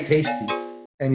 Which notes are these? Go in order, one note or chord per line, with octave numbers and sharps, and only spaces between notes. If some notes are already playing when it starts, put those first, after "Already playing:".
B3 C#5 D5 F5 G#5
F4 G#4 C5 D5 G#5 C6